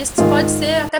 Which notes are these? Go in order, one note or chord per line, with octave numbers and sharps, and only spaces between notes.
G#2 D#3 G#3 F4